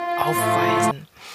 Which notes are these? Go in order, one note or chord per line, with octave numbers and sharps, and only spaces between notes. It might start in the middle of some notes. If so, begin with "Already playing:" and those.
Already playing: F4
A2 F3 A3